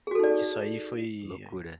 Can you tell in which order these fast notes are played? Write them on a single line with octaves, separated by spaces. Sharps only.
G#4 F#4 A4 D#4 D5